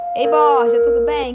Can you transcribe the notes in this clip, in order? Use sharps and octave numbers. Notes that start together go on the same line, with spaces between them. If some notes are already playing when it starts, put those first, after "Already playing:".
Already playing: F5
A#4
A#4